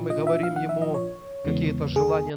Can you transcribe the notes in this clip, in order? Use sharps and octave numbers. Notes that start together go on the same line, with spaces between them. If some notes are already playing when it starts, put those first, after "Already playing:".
Already playing: A#2 F3 D4 F4
D#5
E5
F5
F#5
E5
D#5
C#5
E2 C#3 E3 G#3 B3
G#4